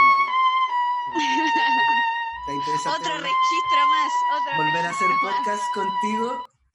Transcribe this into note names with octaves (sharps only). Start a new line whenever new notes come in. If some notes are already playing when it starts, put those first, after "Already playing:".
Already playing: C#6
C6
B5
A#5
B5
C6
C6
B5
A#5
C#6
B5